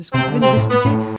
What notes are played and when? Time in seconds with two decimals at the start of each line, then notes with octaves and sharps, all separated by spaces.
0.13 C3 C4
0.28 D3
0.41 C3 C4
0.56 A2
0.70 B3
0.85 A2